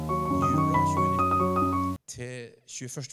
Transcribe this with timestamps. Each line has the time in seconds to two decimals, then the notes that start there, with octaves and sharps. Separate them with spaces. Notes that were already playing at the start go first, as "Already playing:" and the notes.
Already playing: D#2
0.09 F#3 C#6
0.25 F#2 C#6
0.42 D#6
0.53 D#3 C#6
0.74 F#2 B5
0.97 F#3 C#6
1.18 F#2 D#6
1.31 D#6
1.40 F#3 C#6
1.56 D#6
1.61 F#2
1.73 C#6